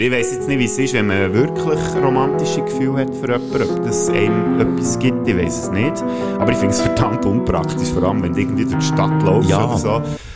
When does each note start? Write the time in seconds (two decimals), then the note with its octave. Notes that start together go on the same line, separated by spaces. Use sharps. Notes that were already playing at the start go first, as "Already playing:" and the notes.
0.20 F#4
0.39 G#3
0.59 G#3
0.79 F#4
0.98 G#3
1.17 F#4
1.37 E3
1.56 F#4
1.75 E3
1.95 F#4
2.14 G#3
2.33 E3
2.53 G#3
2.72 C3
2.91 C3
3.10 C3
3.30 C3
3.50 G#3
3.69 F3
3.89 G#3
4.07 F3
4.27 F3
4.46 C3
4.66 F3
4.85 A#2
5.04 B3
5.24 A#2
5.43 E4
5.63 G3
5.82 E4
6.01 B3
6.21 G3
6.41 E4
6.60 B3
6.79 E4
6.98 E4
7.18 B3
7.37 F#3
7.56 D#3
7.75 B3
7.96 C3
8.15 C3
8.34 C3
8.53 C3
8.73 D#3
8.92 D#3
9.11 D#3
9.30 F#3
9.50 D3
9.70 A#3
9.88 D3